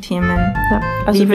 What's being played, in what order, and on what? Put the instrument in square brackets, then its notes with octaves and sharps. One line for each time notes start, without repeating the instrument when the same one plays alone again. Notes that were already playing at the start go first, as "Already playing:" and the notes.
[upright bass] F#2 [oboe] A4
[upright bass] G2 B2 [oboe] F5
[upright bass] G1 [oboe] A5
[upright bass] E3 F4
[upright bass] A1 [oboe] C5
[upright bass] G1 F#3